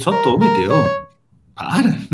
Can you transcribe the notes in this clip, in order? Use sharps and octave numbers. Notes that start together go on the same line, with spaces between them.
A#4
A#4
C#5